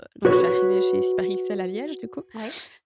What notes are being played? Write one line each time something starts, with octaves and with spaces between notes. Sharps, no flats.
F#4 B4 C#5